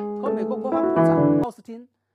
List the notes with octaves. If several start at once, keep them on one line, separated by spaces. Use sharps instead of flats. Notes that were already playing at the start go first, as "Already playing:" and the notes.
Already playing: G#3 G#4
A3 A4
E4
F#4
E3 E4
D3 D4